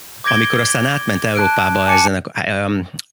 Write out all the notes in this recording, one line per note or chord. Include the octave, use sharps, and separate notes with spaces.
D6 G6 G#6 A#6 D7 G7
A5 F#6 D7
G#5 A5 D6 C#7